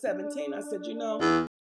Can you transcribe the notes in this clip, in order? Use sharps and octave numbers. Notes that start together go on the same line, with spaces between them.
D4
E2